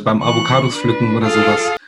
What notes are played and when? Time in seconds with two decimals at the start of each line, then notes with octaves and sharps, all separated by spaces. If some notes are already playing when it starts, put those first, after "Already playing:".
0.20 E3 C#6 F#6
0.73 D4 B4
1.24 F4 G#4 A4 F5 D#6